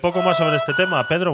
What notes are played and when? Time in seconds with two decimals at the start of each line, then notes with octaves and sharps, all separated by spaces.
0.13 E5
0.72 F#6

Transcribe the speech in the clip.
poco más sobre este tema. Pedro,